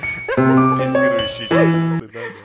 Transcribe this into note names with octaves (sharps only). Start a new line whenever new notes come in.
C#7
C3
D6
C4
C#5
F#7
E3
E3